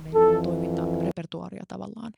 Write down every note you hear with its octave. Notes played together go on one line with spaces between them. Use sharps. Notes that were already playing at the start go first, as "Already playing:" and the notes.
F2 E3 A4